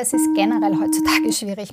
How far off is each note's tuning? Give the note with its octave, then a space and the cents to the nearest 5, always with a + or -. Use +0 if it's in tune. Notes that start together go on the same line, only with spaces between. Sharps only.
D#4 +10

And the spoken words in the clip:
es ist generell heutzutage schwierig,